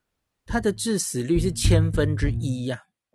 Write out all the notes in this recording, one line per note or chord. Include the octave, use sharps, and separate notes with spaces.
A2
A#2
G#2
G#2
A#2